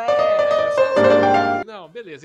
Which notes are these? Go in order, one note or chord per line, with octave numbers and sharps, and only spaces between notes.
D5
D#5
D5
D#5
D5
C5
G#2 G3 A#3 D4 D5
C5
D5
G5
F5